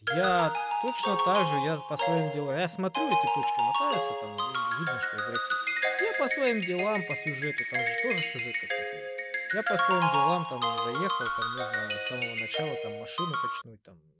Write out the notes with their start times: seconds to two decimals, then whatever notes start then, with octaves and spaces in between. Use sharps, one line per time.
0.07 A#4 F5 F6 G#6
0.23 D#6 F#6
0.39 A#5
0.55 G#5
0.71 A#5
0.88 A#5
1.03 G#4 C5 F#5 A#5 C#6
1.19 A#5 C#6
1.35 G#5 C6
1.99 A#4 C#5 F5 A#5
2.95 A#4 C#5 F5 G#5 C6
3.11 G#5 C6
3.27 A#5
3.43 G#5
3.59 A#5
3.75 A#5 C#6
3.90 G#4 C#5 F5
4.38 C6 D#6
4.55 C#6 F6
4.71 F6 G#6
4.87 C5 D#5 F#5 F6 G#6
5.03 F#6 A#6
5.18 D#6 F#6
5.35 D#6 F#6
5.50 D#6 F#6
5.67 C7 D#7
5.76 A#6
5.82 C5 D#5 F#5 G#6 C7
5.98 G#6 C7
6.14 G#6 C7
6.31 A#6 C#7
6.47 C7 D#7
6.62 C#7 F7
6.78 G#4 D#5 F#5 C7 D#7
6.95 A#6 C#7
7.10 C7 D#7
7.27 A#6 C#7
7.42 G#6 C7
7.58 A#6 C#7
7.74 A#4 F5 G#6 C7
7.86 A#6 C#7
7.98 A#6 C#7
8.10 C7 D#7
8.18 F#7
8.22 C#7 F7
8.39 C7 D#7
8.54 A#6 C#7
8.70 G#4 C5 F5 G#6 C7
9.18 A#6 C#7
9.34 G#6 C7
9.50 F#6 A#6
9.66 C5 F5 F6 G#6
9.79 C#6 F6
9.91 A#5
10.02 G#5 C6
10.14 A#5 C#6
10.62 A#4 F5 C6 D#6
10.78 C6 D#6
10.95 C#6 F6
11.10 C6 D#6
11.21 F#6
11.26 C#6 F6
11.42 D#6 F#6
11.58 C5 D#5 F#5
11.74 F#6 A#6
11.90 D#7 F#7
12.06 D#7 F#7
12.22 C#7 F7
12.37 C7 D#7
12.54 A#4 D#5 F#5
13.18 C6 D#6
13.34 C#6 F6